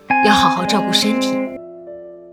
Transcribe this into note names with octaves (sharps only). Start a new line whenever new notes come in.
C4 G#5
G#3
C4